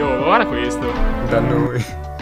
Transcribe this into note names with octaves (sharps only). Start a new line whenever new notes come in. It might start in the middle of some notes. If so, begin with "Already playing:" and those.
Already playing: B3 D4
B3
A3 C4
D3 F3